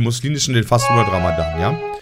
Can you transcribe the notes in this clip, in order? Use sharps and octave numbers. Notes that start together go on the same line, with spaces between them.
C#5 G#5
E5 F#5
G#4